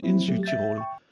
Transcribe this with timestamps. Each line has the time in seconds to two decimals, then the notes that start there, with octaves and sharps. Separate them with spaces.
0.02 F3 F#3 A#3 C4 E4
0.28 F#3 G3 A3 F#4 G4
0.43 E5 G6 A6
0.78 G5 C#6